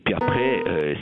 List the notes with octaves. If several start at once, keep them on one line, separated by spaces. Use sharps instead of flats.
B3 A#4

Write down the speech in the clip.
puis après euh,